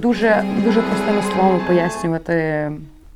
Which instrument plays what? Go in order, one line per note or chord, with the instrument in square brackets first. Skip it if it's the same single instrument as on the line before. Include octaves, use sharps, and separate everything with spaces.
[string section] G3 C4 G#4
[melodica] E4 A4 B4
C5
A3 G#5 A5